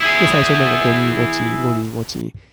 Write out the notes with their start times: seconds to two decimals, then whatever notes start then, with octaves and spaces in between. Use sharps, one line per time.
0.01 E4 G#4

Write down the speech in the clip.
で、最初なんか5人落ち、5人落ち、